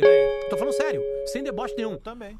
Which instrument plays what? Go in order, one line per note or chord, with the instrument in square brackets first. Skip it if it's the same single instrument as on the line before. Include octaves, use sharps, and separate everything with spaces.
[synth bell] G#4 C#5